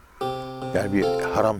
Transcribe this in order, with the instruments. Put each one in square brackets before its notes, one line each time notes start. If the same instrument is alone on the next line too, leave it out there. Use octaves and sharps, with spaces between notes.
[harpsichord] C3 G4
C3
C4 F4 A4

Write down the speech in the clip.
Yani bir haram